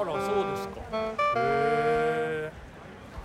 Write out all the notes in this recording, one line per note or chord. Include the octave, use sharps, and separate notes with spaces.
G3
A3
D5
A#3